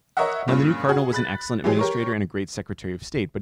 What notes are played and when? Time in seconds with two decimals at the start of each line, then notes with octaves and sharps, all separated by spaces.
0.17 A#4 C#5 D#5 E5 F#5
0.48 G2 A#2 C#3
0.89 F#4 G#4
1.13 B5 F#6 A6
1.64 E3 F#3 G#3 G4 G#4
1.79 G4 A#4 C#5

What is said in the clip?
Now, the new cardinal was an excellent administrator and a great Secretary of State, but